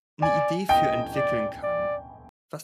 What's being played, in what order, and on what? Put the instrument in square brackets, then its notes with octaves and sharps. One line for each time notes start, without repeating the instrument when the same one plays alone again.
[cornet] D5 [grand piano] G#5
[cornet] D#5 [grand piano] G5
[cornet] D5
D5